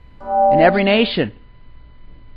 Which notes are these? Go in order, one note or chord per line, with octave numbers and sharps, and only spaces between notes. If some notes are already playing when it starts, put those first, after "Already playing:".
A#2 G3 D4